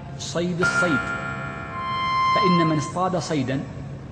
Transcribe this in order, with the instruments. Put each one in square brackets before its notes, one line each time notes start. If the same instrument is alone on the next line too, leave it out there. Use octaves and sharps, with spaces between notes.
[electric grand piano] C2 F6
[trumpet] C6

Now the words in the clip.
صيد الصيد فإن من اصطاد صيدا